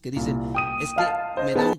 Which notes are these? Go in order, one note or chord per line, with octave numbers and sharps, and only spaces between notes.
C2 A#2
G5 D#6 D#7
D#5 F5 A5
C5 D#5
B3 D#4 G#4 A5